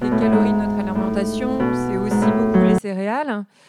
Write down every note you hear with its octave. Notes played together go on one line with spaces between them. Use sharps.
B2
A2
A2
G#2
A2
B2
G#2
A2
F#3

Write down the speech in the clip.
des calories de notre alimentation, c'est aussi beaucoup les céréales.